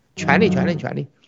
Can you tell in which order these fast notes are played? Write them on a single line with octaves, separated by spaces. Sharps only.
F#2 D#3 F3 F#3 A2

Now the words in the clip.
权力权力权力。